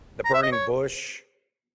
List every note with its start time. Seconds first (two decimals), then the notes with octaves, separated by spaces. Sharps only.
0.25 A#5
0.34 E5
0.43 D#5
0.52 C#5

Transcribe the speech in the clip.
the burning bush.